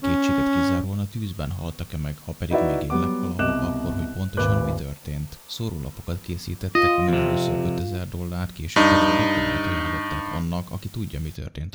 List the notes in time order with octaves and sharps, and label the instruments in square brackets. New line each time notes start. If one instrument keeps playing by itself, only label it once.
[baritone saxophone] C#4
[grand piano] D#4 E4 F#4 B4 D5 E5
F#3 G3 B3 F#5 D6
C2 B2 D#5 D6 F#6 E7
D#1 G#1 A#2 B4 D6 F#6
[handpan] F4 [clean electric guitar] D#5
[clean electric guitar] F2 C3
[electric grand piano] G2 D#4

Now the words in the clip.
kétséget kizáróan a tűzben haltak-e meg, ha pedig még élnek valahol, akkor hogy pontosan mi történt. Szórólapokat készítettek, amin először 5000 dollárt, később pedig a dupláját ajánlották annak, aki tudja, mi történt